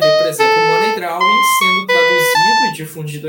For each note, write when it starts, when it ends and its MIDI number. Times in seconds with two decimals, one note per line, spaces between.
0.02 0.28 75
0.40 0.93 69
1.21 1.59 84
1.61 1.79 85
1.89 2.30 71
2.35 2.67 81